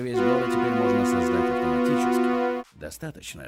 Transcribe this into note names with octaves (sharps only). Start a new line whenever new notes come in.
B3 F4 F#4